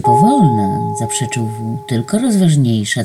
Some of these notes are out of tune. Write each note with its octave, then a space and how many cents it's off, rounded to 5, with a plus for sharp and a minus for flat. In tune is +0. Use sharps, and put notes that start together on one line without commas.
G#4 -25 G#5 +35